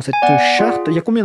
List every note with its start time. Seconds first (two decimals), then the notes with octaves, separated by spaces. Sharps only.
0.13 G#5
0.22 B3 D5 F#5
0.59 F4 G#4